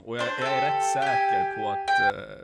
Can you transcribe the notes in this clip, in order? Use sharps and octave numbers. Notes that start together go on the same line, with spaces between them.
D4 C5
G4 A4
G4 G#5
G5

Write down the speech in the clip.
Och jag, jag är rätt säker på att uh,